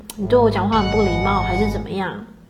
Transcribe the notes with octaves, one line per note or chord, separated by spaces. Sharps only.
G#1 A2 A3
G#1 F#2 B2 G#3 B3 F#5